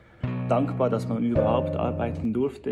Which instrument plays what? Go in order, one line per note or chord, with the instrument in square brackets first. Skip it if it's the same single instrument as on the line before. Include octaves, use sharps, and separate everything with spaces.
[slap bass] B2 F#3
[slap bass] F2 D#3 D4 [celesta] C5 C#5 D#5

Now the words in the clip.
dankbar, dass man überhaupt arbeiten durfte.